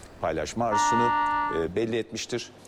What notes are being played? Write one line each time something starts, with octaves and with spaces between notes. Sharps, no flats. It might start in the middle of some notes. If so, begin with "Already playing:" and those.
D4 A#5